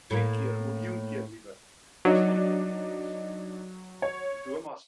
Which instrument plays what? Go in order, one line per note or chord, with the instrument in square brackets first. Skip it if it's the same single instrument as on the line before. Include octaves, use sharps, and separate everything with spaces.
[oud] A2 A#3
[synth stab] F#3 [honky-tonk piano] D4 D#4 D5
[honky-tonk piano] C#5